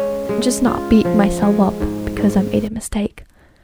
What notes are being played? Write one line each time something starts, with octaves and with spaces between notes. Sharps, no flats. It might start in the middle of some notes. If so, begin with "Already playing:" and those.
Already playing: G#3 C#4
G#3
F4
F3
G#3
G#2
G#2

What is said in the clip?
just not beat myself up because I made a mistake.